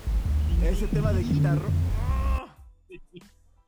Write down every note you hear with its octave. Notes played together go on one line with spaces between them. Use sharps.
G#1
D2
G#1
D1
D3
F2
D3
F2
D#1
B1